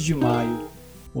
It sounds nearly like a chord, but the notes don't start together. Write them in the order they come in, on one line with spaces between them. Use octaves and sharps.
D#4 E5 A#4 G#4 G5